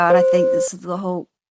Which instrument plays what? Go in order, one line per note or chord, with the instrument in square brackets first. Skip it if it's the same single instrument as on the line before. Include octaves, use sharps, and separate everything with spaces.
[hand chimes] C5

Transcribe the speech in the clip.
And I think this is the whole